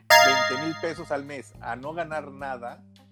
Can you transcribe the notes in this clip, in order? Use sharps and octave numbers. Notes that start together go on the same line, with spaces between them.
D#5 F5 A#5 G#6 A6 C7